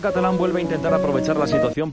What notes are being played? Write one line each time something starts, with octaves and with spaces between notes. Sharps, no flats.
C#5
F#3 B4
E4
C#4
F#3 C#5
D#4
A#3
D#5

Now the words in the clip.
catalán vuelve a intentar aprovechar la situación